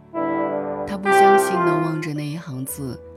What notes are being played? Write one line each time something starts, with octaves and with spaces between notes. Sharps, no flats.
G2 D3 G3 B3 E4
C2 C3 F3 G4
F4